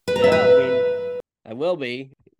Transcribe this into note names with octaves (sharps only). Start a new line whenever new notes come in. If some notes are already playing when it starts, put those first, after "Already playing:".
B4
A#5
E5
B4